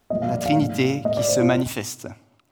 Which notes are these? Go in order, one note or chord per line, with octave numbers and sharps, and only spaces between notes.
A#2 F3 A3 D#5
F5
D5
F5
A2 A3
A2 A3 D#5
D5
C5
F4